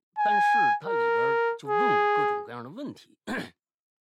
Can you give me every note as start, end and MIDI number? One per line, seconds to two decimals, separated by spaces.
0.18 0.75 80
0.84 1.54 70
1.68 2.45 68